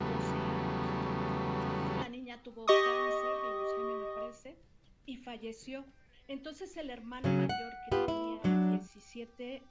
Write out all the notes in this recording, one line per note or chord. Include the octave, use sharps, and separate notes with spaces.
E2 C#3 F#3 G3 A3 B3
G4 D#5 C#6 D#6
C#3 F#3 C#4
F#5
B3 F4 G4
E4
F#3 D4